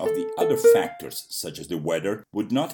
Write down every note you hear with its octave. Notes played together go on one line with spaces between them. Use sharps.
A4
A4
A#4
F5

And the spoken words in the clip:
of the other factors, such as the weather, would not